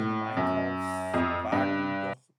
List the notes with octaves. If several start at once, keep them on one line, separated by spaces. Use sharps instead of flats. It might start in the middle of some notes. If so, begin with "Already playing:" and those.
Already playing: A2
F#2
F2
G2